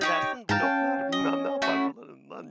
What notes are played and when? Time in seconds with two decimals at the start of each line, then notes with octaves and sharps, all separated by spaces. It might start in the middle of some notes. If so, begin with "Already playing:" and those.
0.01 D#4 G4 C#5
0.49 G#2 F5 G5 A5 A#5
0.63 C#4
1.12 D#5
1.62 A3 E4 F#4